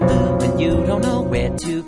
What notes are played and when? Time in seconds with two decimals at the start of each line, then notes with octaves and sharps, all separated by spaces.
0.01 B1 F2 C3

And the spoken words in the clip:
blue and you don't know where to